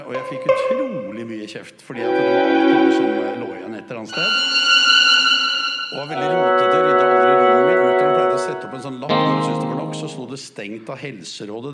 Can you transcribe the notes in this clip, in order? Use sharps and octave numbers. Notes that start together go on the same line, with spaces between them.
C5
C5
C#4 E4 F#4 B4 G5
F6 F#6
B3 F#4 A#4 C#5 E5 F#5
D#3 G#3 A#3 C4